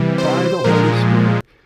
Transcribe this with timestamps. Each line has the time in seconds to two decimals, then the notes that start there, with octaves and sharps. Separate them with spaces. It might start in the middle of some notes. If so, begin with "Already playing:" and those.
Already playing: C3 E3 G3
0.18 C5
0.64 A#2 F3 G#3 A#4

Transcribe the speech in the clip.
by the Holy Spirit,